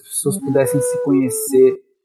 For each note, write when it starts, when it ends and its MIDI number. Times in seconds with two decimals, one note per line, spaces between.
0.25 0.38 55
0.41 0.58 61
0.62 1.08 71
1.08 1.19 66
1.24 1.46 69
1.49 1.57 61
1.60 1.73 67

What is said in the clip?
pessoas pudessem se conhecer